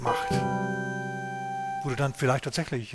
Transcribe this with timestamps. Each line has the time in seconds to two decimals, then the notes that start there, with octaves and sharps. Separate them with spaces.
0.07 B4 G5
0.31 C3 F#3 G3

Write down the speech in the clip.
macht. Wo du dann vielleicht tatsächlich